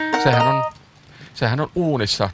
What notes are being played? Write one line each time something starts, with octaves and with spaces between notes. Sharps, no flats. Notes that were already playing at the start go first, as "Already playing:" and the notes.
Already playing: D#4
A#4 F#5
D#5
A#5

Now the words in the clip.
sehän on, sehän on uunissa.